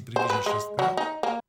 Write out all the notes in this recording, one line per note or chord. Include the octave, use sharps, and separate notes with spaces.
C5
B4
G#3
F#3
D#4
A#3